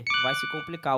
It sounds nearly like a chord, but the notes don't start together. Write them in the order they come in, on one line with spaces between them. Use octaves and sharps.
C#7 D6 F#6